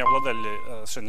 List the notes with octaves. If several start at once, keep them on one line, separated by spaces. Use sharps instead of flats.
C6